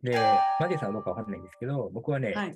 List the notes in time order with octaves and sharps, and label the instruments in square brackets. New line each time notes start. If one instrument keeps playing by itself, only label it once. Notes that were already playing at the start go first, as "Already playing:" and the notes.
[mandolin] D5 G5 G#5 A#5